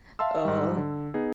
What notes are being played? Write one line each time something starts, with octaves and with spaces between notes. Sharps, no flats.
E5 F5 A5 C6 E6
G#2 G3
D3
B3 D#4 G#4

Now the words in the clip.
uh,